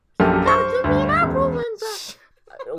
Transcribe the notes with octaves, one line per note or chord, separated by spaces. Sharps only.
A#1 F#2 A#3 G4 A4 F6
C5 C#6
D2 G2
E1 C#2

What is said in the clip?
You gotta give me an apple, Linda.